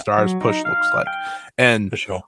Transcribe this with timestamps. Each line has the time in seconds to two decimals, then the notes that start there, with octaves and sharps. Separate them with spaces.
0.18 F#3
0.41 D#4
0.65 F5
1.07 G5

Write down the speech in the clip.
stars push looks like. And for sure.